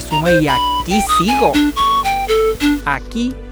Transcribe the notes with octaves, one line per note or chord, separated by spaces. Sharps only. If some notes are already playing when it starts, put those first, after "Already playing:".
A#5
C5
B5
G5
D#6
G#5
D4
C#6
G5
A4
D4